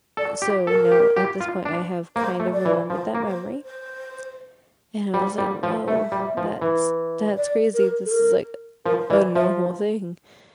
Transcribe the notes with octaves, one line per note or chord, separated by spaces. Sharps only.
A4 D5
G4
A4 A#4
G4
G4
F4
D4
A#3 C5
A3
D5
E3
F3 C5
A#3
C5
C5
G3
G3
F3
A3 E5
G3
F3
E3
D5
A#4
A4
A#4
F3 A#4
C5
E3 D5
F3 E5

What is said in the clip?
so now at this point, I have kind of remembered that memory. And I was like, whoa, that's that's crazy. This is like a normal thing.